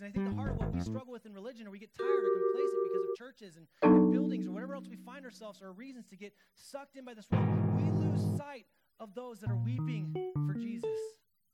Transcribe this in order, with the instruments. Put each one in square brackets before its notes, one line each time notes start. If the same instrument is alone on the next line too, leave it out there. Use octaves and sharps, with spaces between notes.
[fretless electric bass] G3
G#2
F#1
G#1
F2
A2
[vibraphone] F#4 G4 A#4 D6
[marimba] F#3 B3 D4 D#4 A4 D5
[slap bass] G#2 B2 D#3 E3
[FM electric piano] A#2
D#3
F#4
D3
A#3
A4